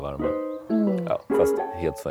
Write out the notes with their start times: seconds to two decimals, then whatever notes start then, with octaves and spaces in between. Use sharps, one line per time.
0.19 D#4 B4 C5
0.69 E4
0.87 B4
1.30 C#4 G#4 A#4 B5
1.57 A4 C#5 G5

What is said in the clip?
varma. Ja, fast helt så